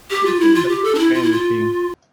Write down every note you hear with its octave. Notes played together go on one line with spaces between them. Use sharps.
G4
F4
E4
F4
G4
A4
D4
E4
F4
E4
F4